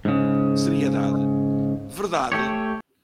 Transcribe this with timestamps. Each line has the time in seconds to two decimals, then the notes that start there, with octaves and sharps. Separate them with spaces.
0.05 G#2 C#3
2.32 A3 G4 C#5